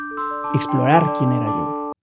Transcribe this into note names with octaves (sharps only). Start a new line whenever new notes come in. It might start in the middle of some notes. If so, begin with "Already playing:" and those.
Already playing: D4 D6 G6
A4
C6 E6
D5
A5 D6
D4
D4 G5 C6
A4
A5 D6
D5
D4
D4 A5 D6
A4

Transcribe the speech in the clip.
explorar quién era yo.